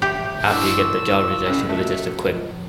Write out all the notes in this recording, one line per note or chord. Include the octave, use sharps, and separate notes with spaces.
G4 E5
D4 E4 C6 C#6 E6
A1 C#3
A3 F4 F#4 D#5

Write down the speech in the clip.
after you get the job rejection, was it just a quick